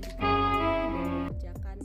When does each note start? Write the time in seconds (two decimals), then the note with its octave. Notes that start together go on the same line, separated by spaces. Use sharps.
0.20 F#2 G#4
0.59 E4
0.92 F3 C#4